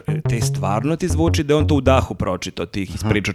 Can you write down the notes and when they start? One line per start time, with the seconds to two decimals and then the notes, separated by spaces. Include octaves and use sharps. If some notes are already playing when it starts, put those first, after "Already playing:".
0.08 D#3
0.25 C3
0.42 C#3
1.10 F2
1.27 F#2
1.60 F#2
1.86 F2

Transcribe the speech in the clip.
E, Te stvarno ti zvuči da je on to u dahu pročitao, ti ih ispričao